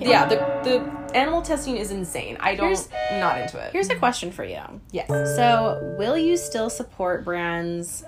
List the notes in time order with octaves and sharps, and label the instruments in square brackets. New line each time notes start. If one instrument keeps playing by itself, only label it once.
[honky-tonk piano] B1 D3 C#4 C#5 A5 F6
[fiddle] D#5 F#5
[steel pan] C#3 [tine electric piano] A4 D5 G6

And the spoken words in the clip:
Yeah, the the animal testing is insane. I don't Here's- not into it. Here's a question for you. yes. So, will you still support brands?